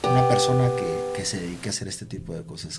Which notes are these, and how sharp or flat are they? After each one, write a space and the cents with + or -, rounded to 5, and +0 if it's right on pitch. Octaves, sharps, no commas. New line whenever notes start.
B3 +0 G4 +10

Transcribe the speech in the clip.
una persona que, que se dedique a hacer este tipo de cosas.